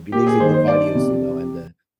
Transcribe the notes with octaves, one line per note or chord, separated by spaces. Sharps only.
A#3 G4
G#4
D#3 C5
C5
D4 D5
C3